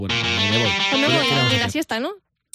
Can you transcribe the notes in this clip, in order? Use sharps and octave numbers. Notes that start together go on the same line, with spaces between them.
A#2
A#2
A3
A3
G3
G3
A3
A#3
C4
F4
A#3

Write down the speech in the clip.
bueno, me, me voy. Pues me ¿Qué le- voy a dormir la siesta, ¿no?